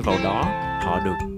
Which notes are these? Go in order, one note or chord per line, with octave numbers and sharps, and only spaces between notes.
A3 C4 E4
A5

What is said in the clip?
vào đó họ được